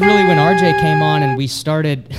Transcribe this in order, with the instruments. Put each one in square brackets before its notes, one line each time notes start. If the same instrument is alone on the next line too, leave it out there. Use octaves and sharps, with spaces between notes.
[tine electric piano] G4 C7 [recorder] G#5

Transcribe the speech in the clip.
really when RJ came on and we started.